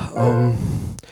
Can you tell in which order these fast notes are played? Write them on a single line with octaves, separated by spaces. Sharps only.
F5 C5 A4 B4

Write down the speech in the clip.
ähm,